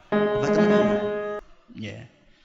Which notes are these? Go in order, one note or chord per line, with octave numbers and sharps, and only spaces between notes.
G#3
G#3
G#3
G#3
G#3